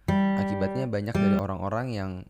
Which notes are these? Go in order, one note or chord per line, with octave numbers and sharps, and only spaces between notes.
G3
G3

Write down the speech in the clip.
Akibatnya banyak dari orang-orang yang